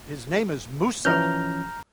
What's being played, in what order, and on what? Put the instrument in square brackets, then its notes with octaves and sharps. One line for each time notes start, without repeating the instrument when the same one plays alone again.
[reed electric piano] E3 F3 C#4 [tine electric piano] A#5 F6 G6